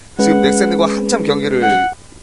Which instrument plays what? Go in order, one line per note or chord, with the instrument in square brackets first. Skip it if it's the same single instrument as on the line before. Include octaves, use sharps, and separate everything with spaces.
[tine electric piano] G#3 C#4 G#4 B4 [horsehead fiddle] F#5
[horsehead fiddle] F#5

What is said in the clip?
지금 넥센과 한참 경기를